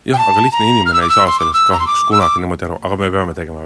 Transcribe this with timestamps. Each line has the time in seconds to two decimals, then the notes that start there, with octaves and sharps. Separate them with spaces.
0.13 G5
0.18 A5
0.52 A#5
0.86 F6
0.93 E6
1.01 D6
1.09 E6
1.26 C6
1.39 D6
1.53 E6
1.72 A#5
1.80 C6
1.87 D6
2.12 E6
2.21 D6